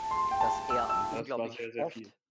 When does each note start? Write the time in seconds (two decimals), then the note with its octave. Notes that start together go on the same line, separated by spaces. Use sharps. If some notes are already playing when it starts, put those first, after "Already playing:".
Already playing: A5
0.11 C6
0.31 G5
0.41 A5
0.70 E6
0.89 E6